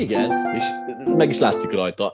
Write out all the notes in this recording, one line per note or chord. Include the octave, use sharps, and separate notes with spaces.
B3 F4 A5
G5
F5
G5
A3 C4 F4
A4